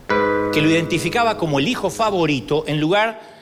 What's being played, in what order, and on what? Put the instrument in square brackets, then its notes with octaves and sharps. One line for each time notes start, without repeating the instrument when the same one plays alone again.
[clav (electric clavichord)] G#2 B4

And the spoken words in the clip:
que lo identificaba como el hijo favorito, en lugar